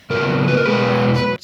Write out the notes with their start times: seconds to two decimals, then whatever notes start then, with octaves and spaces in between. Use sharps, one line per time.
0.10 C#3 F#3 B3 A#4
0.48 B4
0.57 A#4
0.66 B2 G#3 B3 B4
1.16 B4